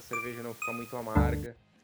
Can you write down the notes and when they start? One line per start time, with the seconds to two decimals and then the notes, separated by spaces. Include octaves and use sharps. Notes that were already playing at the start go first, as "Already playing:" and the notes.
0.13 D6
0.62 D#6
1.15 D2 G2 D3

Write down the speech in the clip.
cerveja não ficar muito amarga,